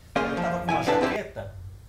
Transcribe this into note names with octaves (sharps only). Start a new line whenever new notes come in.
A#3 C#4 G#4 C5
F3
B1 E4 G#5
D3 B3 D4 B4 A5
C4 E4 G4 C5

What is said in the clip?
Eu estava com uma jaqueta